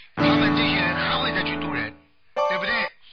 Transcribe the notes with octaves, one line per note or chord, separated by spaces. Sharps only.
E2 A2 D3 D4
C5 D5 G5 A5 C#6 D6